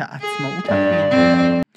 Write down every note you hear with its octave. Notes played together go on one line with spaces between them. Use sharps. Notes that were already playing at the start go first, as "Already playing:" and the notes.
G#4
G2 D5
F2 C4